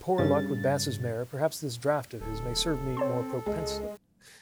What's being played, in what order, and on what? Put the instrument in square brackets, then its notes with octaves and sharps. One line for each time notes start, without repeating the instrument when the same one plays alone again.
[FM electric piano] G2 C#3 A6
[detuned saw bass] D1 [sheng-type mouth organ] A4
[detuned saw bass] C4 [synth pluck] C#5 A5 C6
[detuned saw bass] C#2 [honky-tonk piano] G#3